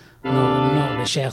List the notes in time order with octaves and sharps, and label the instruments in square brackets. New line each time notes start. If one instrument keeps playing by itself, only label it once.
[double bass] D#2 D4 [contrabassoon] C3 [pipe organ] A4 B4 F5